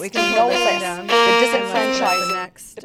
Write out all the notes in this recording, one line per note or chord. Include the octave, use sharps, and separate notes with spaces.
F4
F4
A#3
C4
E6